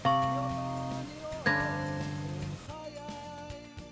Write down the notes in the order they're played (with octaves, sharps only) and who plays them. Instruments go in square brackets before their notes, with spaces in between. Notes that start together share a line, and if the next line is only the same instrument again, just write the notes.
[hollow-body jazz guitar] C3 [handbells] F5 C#6
[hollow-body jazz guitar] G2 D3 C#4 [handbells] G#6 A#6